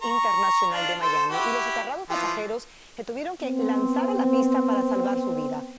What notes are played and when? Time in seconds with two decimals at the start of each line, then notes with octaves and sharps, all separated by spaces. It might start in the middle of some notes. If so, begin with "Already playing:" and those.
0.02 A#5 C#6
0.71 D4 F4
1.02 A4 C5
1.30 E4 F#4 G4
2.10 E3 F3
3.42 B3 C4